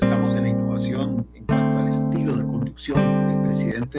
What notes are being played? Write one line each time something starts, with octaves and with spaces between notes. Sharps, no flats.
A#2 G3 C4
D3 A3 C4
D3 G3 C4